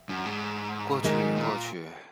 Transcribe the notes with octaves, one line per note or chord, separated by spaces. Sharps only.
F#2
G#2
G#2 D#3 G#3 D#4
A#2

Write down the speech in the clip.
过去已过去，